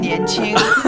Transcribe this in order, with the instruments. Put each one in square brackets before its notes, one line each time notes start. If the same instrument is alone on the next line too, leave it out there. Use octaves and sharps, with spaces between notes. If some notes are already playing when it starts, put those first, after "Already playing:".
Already playing: [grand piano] D3 G3
A4
F#3 A#4
G#4
D#3 A4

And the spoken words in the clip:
年轻，